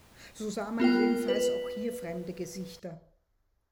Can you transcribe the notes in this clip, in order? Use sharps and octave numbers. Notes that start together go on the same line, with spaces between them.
B3 F4 A#4 G5
B4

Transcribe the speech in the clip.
So sah man jedenfalls auch hier fremde Gesichter.